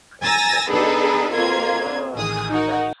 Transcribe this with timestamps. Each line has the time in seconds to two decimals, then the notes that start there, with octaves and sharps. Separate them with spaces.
0.22 G#5 A#5 E6 A6 A#6
0.69 B3 D4 D#4 G#4 A4 B4
1.32 F2 B2 A#3 F4 G#6
2.15 A1 D#3 G#4 D#6
2.50 D#4 F#4 A#4